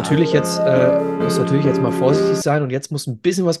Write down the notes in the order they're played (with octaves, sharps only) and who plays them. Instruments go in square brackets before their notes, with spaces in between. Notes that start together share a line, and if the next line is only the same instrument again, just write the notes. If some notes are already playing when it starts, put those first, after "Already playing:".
Already playing: [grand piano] C#3 F3 G#3
[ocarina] A#4
[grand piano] F3 G#3 [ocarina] C5
[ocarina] D#5
[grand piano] C#3 [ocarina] D5
[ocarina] A4
[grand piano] F3 G#3 [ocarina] A4
[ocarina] G4
G#4
[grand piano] C#3 [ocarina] G4
[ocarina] F#4
[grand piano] F3 G#3 [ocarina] G4